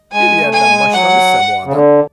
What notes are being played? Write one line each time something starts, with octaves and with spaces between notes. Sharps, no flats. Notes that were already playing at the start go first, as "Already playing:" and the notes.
G#3 G#5
A3
G#5
G#3
F#3 F#5
C#3
D3